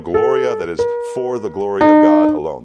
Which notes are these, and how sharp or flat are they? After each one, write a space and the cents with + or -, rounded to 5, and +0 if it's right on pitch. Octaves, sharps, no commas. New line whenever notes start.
A4 -20
A#4 +40
D#4 -35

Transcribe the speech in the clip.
gloria, that is for the glory of God alone.